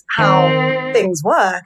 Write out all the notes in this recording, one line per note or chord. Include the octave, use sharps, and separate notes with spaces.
D#3 C4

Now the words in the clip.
how things work.